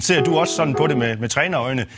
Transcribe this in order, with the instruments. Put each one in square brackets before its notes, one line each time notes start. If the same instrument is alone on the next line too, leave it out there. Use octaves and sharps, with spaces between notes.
[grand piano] F#3 [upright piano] F#4 G#4
[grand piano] E4
A3
[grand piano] A3 [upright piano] F#4 G#4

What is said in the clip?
Ser du også sådan på det med, med trænerøjne?